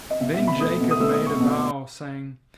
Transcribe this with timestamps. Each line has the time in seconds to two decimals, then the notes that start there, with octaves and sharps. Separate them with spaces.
0.10 D#5
0.20 B2 E5
0.34 E5
0.41 B2
0.47 B5
0.60 A3 D#6
0.81 B2
0.91 D#6
1.00 A3 E6
1.14 D#6
1.20 A3
1.27 C#6
1.40 B2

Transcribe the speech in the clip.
Then Jacob made a vow, saying,